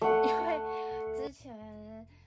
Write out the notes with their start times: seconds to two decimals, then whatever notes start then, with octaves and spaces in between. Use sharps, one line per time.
0.01 A3 F#5